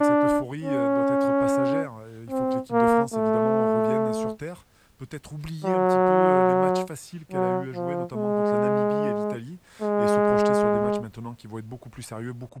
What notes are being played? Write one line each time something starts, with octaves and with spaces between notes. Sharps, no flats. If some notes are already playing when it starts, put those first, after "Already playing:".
Already playing: D4
C#4
C4
A#3
A3
F#3
F#3
F3
G#3
G#3